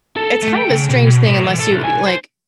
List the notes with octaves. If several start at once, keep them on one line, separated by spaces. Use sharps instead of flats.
A4
A3
G5
C#3
B2
B2
A2
E3
A4
C2
G#5
C5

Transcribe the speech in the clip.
it's kind of a strange thing unless you like